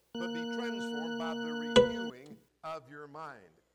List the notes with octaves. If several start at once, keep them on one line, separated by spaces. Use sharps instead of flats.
A#3 F#6
B4